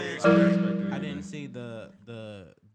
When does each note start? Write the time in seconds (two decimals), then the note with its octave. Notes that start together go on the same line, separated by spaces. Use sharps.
0.24 F3 G3 E4 A#4